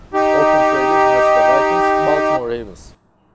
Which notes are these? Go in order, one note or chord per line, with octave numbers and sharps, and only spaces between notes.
D#4 G4